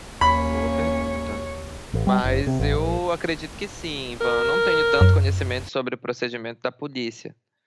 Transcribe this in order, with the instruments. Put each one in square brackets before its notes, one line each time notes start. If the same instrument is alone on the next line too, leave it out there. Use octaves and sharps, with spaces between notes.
[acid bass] D#2 [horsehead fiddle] A#3 C#4 [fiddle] C#5 [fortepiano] B5
[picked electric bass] A1
G3
F#1
C3
A1
A#1
[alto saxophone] A#4
[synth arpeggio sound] F#2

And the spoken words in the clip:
Boa pergunta. Mas eu acredito que sim, Ivan. Eu não tenho tanto conhecimento sobre o procedimento da polícia.